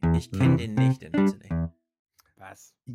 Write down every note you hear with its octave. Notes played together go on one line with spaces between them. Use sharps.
E2
C3 E3
C3
G3 D4
E2